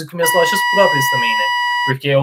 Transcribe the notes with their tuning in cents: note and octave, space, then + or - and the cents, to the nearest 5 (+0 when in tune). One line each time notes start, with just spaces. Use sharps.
B5 -25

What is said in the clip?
e com minhas lojas próprias também, né? Porque eu